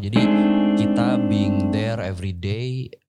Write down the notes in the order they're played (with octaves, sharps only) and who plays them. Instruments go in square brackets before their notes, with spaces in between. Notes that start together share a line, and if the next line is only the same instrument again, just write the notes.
[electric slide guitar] G#3 A3 C4 D4 D#4 G#4